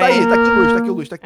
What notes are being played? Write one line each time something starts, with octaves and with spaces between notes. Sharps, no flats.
A#3 A#4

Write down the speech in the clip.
tá aí, tá aqui luz, tá aqui luz, tá aqui.